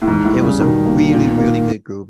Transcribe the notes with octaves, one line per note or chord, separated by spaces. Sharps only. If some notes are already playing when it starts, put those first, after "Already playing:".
A2
E2 G#2
A2
G3
C#3
B2 D#3
A#3
A#2
A#3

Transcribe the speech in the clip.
it was a really, really good group.